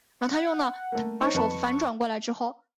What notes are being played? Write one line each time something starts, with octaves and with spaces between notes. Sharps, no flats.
F#5
A3 A#3
D#4 C5 C#5 C#6
F2 B4 A5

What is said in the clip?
然后他又呢，把手反转过来之后，